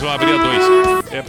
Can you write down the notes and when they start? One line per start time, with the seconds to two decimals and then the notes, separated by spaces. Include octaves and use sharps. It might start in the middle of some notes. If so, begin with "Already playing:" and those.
0.19 E4
0.54 F#4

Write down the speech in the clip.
vamos abrir a 2. É,